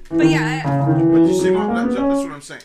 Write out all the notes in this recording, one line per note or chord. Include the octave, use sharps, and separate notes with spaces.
E3
D#3
C#3
C#3
D#3
E3
E3
F#3
F#3
G#3
A#3
B3
C#4